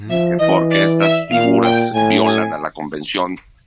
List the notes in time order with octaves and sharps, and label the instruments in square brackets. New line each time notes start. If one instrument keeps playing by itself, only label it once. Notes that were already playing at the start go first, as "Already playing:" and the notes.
[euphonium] F3 [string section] E5
[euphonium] E3 [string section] D#5
[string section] D5
E5
[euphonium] A#2 [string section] F5
[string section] G5
[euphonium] A2 [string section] G#5
[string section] G#5